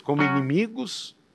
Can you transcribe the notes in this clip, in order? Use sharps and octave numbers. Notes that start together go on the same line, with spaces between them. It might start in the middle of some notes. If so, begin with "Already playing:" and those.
F#3 C#4 F#4